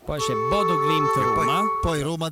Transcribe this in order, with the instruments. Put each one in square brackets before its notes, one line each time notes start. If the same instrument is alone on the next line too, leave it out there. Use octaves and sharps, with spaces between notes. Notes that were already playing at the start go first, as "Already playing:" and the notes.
[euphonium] G4 [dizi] A4 [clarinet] C#6